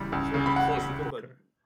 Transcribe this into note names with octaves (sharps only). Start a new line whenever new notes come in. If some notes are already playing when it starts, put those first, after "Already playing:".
Already playing: C#2 C#3 E3 G3
C#2
C#3
B5
F#5